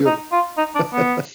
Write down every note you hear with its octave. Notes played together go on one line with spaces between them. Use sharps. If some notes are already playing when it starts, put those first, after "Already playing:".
D#4
F4
D#4
D4
B3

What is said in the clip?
gueule.